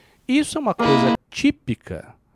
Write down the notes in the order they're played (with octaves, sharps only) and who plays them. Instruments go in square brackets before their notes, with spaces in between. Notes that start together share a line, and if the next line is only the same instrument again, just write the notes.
[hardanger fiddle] G#3 E4 [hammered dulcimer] A#3